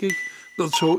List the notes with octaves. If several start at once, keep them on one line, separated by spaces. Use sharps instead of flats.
B6
A#5